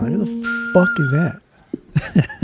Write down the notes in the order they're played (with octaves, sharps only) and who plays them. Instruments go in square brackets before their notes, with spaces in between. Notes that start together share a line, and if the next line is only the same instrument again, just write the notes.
[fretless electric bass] A#3
[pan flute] F6